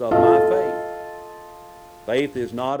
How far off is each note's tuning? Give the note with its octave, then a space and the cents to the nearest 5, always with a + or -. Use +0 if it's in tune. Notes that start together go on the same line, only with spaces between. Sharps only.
F4 +0 A4 -10 D#5 +0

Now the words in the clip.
of my faith. Faith is not